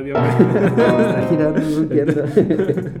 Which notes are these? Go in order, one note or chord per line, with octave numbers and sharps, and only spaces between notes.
E2 B2 A4 A#4 E5
B3 D#4 E4 F#4
C4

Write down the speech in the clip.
día me... Está girando, no entiendo.